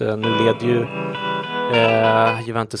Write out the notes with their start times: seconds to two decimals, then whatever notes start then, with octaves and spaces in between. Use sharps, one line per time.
0.23 C#3 E3 G3 B4
0.53 C#3 E3 G3
0.84 C#3 E3 G3
1.14 C#3 E3 G3 B4
1.43 E3 G#3 B3 B4
1.73 E3 G#3 B3 A#4
1.83 E4
1.88 G4
2.03 E3 G#3 B3 B4
2.27 B4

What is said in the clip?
Eh, nu leder ju Eh, Juventus